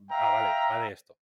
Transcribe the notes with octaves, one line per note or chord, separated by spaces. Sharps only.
E5 F5 G5 A#5